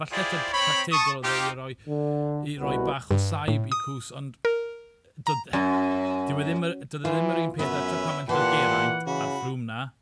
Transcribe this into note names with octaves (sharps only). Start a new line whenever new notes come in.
E4 F4 G4 G#4 C5 D5
C4 C#5 B5
A5 C#6 D#6
C4 D#4 F4 G4
D3
C2 B2 F#4 B4
G2
A2
D#6
A#4
A#5
F#2
E3 F4
F#2 B3 C#4 B4 E5
A#2 E3 G4 F#5 A5 C6
C#3 F#4 B5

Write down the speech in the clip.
Falle tod tactegol oedd e i roi, i roi bach o saib i Cws, ond doedd, e ddim, doedd e ddim yr un peth atra pan mae'n lladd Geraint, a ddfrwm na,